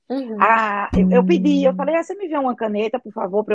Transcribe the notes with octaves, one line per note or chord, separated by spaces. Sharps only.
F#3 D4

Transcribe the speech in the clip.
Uhum. Ah, eu, eu, pedi, eu falei, ah, você me vê uma caneta, por favor, para